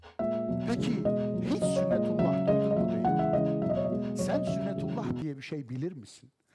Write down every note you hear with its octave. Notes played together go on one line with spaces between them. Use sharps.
A#2 G#3 E5
B2 F#3
C#3 E3 G#3
B2 G#3 D#5
A#2 F#3
C#3 F#3 D#5
C#5
A#2 G#3 D#5
C#3 F#3 E5
C#3 G#3 D#5
D#5
A#2 F#3 E5
C#3 E3 G#3 F#5
E5
C#3 E3 G#3 D#5
B2 F#3 E5
D#5
C#5
D#5
B2 G#3
B2 F#3 C#5
D#5
C#3 F#3 E5
C#3 E3 G#3
B2